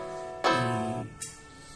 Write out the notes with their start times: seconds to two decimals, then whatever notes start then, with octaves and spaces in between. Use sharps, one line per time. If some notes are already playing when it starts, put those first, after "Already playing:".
Already playing: F#3 B3 E4
0.44 F#3 B3 E4 A4 C5